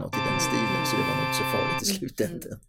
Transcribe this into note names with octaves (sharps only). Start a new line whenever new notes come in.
C3 A5 D6